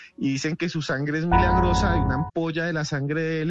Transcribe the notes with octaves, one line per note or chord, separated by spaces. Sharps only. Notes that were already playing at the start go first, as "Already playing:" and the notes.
G#1 F2 G#2 F#5 A#5 B5